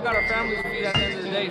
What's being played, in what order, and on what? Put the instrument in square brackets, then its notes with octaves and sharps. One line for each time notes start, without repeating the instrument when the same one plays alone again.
[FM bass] D1 [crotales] B6 C7
[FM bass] C#2 [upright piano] F7